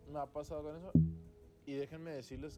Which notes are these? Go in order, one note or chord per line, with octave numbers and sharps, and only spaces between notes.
E2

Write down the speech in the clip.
me ha pasado con eso. Y déjenme decirles